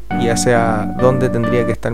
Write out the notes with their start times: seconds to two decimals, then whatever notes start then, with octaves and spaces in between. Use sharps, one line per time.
0.10 G2 F#3 A#3 D4 F#5
0.55 G2 F#3 A#3 D4
0.99 G2 F#3 A#3 D4 D5
1.43 G2 F#3 A#3 D4 D5